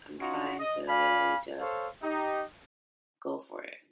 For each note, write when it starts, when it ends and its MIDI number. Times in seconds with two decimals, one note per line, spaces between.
0.19 0.52 61
0.19 0.52 63
0.19 0.52 65
0.19 0.52 66
0.58 0.78 75
0.87 1.38 74
0.87 1.38 77
0.87 1.38 80
0.87 1.38 83
1.59 1.87 69
1.59 1.87 72
1.59 1.87 73
1.59 1.87 77
2.02 2.43 63
2.02 2.43 67